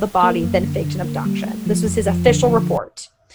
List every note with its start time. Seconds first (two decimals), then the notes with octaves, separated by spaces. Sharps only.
0.23 A#3
0.43 F#2
0.63 D3
0.84 D3
1.04 A#3
1.25 G3
1.45 A3
1.66 F3
1.86 F2
2.07 F3
2.27 D3
2.48 F3